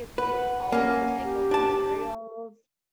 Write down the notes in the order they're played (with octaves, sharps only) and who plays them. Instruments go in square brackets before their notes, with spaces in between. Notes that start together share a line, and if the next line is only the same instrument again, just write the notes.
[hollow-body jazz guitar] B4 [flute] F#5
[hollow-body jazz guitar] A#3 C#4
[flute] G4
[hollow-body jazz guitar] D4 A5